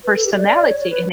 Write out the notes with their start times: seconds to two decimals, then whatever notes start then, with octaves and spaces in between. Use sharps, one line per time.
0.04 B4
0.15 A4
0.26 G4
0.33 E5
0.36 D5
0.69 C#5
0.80 C#5
0.90 B4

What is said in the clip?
personality and